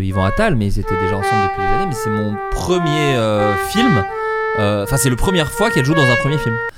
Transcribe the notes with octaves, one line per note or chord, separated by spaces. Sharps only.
C#5
A4
G4
G4
A4
G4
F4
G4
G4
A4
A#4
A#4
A#4
C#5
A#4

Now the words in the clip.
Yvan Attal, mais ils étaient déjà ensemble depuis des années, mais c'est mon premier euh, film. Euh, Enfin, c'est la première fois qu'elle joue dans un premier film.